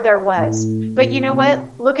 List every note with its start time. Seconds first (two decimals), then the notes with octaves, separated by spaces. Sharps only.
0.37 A2
0.97 A#2
1.28 C3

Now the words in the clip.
there was. But you know what? Look